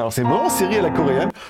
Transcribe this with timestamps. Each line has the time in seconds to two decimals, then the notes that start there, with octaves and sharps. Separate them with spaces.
0.24 A#3 A#5
0.48 F2
0.72 F2
0.95 F3